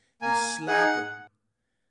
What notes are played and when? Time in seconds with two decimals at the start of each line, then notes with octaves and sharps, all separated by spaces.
0.22 A#3 G#5
0.67 D#4 G#4 F#5